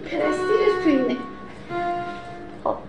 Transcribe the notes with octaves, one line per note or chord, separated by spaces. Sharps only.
F#4
F4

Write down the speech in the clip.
پرستیژش تو اینه. خب